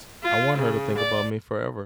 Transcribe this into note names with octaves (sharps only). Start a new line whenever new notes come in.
F4
C#3
D5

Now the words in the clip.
I want her to think about me forever.